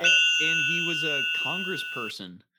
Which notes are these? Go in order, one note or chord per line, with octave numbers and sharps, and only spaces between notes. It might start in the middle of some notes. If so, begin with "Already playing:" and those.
F#6 E7 F7 G7